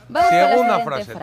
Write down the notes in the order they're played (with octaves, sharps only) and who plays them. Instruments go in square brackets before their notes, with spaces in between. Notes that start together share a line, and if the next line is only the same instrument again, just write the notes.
[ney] F5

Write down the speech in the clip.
Vamos con la Segunda siguiente frase.